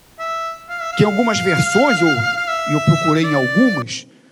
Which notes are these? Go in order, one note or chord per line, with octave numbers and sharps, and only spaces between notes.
E5
F5
E5
F5
F5
E5
D5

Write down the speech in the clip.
que em algumas versões, eu, eu procurei em algumas,